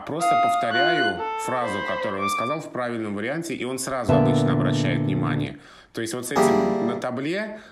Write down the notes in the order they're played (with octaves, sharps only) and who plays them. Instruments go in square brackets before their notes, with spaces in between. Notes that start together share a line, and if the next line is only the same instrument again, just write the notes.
[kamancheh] F5 D#6
F4 F#6
A4
C5 B5
D6
[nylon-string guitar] A#2 D3 B3 E5 A5
[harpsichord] D3 G3 A#3 E4 G#4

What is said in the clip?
просто повторяю фразу, которую он сказал в правильном варианте, и он сразу обычно обращает внимание. То есть вот с этим на табле